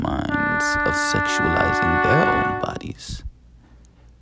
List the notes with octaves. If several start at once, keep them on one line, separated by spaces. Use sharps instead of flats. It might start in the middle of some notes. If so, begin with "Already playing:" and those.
D4
F#4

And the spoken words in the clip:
minds of sexualizing their own bodies.